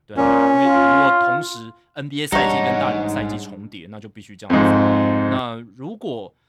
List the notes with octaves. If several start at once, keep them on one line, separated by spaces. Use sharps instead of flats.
A#2 C#4
F4
A1 G#2 G3 D4 D#4 C#5 F#5
F2 G#2